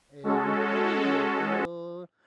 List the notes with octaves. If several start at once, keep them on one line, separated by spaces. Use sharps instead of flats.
G#3 C#4 F#4 A4